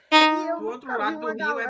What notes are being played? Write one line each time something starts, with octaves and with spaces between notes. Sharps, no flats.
D#4